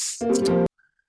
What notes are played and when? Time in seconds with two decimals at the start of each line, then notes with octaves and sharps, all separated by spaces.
0.21 A#3
0.29 G3 C4
0.42 G3
0.47 F3 A#3